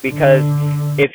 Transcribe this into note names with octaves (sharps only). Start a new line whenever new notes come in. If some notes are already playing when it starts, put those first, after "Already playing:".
D3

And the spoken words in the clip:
because if